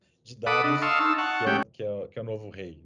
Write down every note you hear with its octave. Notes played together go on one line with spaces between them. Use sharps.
A4 F#5 B5 D6 D#6
D4 D#5
D#5 F5 A5 C6 C#6 E6
D#4 A5 E6
F#5 A5 C#6
G#3 A3 C#4 G4 G5